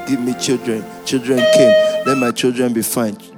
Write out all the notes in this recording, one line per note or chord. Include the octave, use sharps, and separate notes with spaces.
D#5
E6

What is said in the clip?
Give me children. Children came. Let my children be fine.